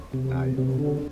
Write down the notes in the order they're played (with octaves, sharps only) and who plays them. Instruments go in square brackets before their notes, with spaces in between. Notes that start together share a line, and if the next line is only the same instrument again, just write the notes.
[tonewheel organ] C3
C3
D3